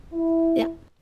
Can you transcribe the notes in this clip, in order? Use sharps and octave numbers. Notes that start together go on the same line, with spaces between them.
E4